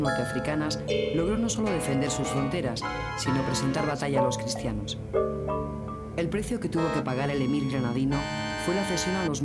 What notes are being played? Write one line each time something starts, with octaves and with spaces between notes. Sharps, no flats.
E5 G#5 E6 F6 G#6 A6
G#4 A4 B4 D5
B2 E3 G#3 B3
G#4 F5
D4 D#4
A#3 G4 F#5
B3 F#4
B4 F#5 G#5 B5 C6 E6 F6
F3 C#5 A5 B5 E6 F6 A#6
G#4 G#5 C6 C7
F4 G#4 C#5 D5 A5 C#6
F5
G4 A4 C5 D5 D#5 D6
D#5 F5 B5 C#6 D6
D6
A#4 C5 D#5 E5 G#5
C#6
D#4 G5 A5 C6 F#6 G6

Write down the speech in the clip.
norteafricanas, logró no solo defender sus fronteras, sino presentar batalla a los cristianos. El precio que tuvo que pagar el emir granadino fue la cesión a los